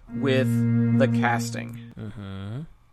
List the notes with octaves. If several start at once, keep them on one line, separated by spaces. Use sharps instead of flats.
A#2 A#3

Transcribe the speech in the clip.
with the casting. Mm-hmm.